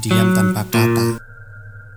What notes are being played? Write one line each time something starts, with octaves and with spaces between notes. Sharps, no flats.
F#3
A#2